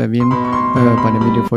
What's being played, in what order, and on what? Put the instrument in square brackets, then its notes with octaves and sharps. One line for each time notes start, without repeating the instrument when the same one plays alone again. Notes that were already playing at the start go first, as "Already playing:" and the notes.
[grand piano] C6
B2 B5
C#6
C6
B2 C6
B5
G3 B5